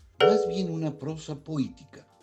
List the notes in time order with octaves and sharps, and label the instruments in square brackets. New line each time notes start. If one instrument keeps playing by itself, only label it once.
[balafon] G#4 A4 B4 D5 F#5